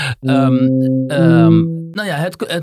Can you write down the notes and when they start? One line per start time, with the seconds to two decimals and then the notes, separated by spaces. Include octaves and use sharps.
0.24 C3
1.17 E3